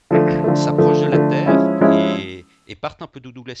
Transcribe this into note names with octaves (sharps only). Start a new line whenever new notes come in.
D3 F3 A3
D3 F3 A3
D3 F3 A3
D3 F3 A3
F3 G#3 C#4 E4
F3 G#3 C#4 E4